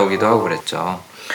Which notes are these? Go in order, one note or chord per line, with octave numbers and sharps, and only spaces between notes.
A2 D6
C6
A#5
A5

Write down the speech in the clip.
오기도 하고 그랬죠.